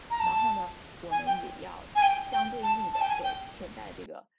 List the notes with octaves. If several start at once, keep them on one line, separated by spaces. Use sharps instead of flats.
A#5
A5
G#5
G5
G#5
G5
G5
A5
A5
G5
G#5
G5